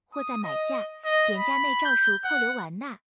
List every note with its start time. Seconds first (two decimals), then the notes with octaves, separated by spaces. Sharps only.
0.14 D#6
0.44 D#5
1.05 D#5
1.38 B5
1.85 G6
2.24 F#5